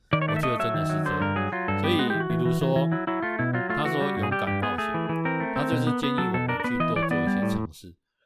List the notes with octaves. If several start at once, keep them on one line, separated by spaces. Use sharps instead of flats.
D#3 D5
C#5
A3 D5
E5
A3 D#5
F#3 E5
D#3
F#3
D3 C5
G2 A#4
F#3 G#4
F#3 F4
G2 A4
B3 G4
G#3 F#4
E3 G4
F#4
E3
E3
E3
E3
F#3 E4
F#3 E4
A3 F4
B2 E4
F#3 F4
A3 F4
E3 F#4
G3
G2
G#4
G3 G4
G2 G4
B3 G#4
A3 G#4
E3
E3
C4 A#4
A3
C4
B2
B3
B3
F#3 A4
B2 A4
D4 A#4
A#4
B3 B4
E3 D#5
E3 D5
C#5
B3 D5
G3
A2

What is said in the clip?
我觉得真的是这样。所以，比如说，他说勇敢冒险，他就是建议我们去多做一些尝试。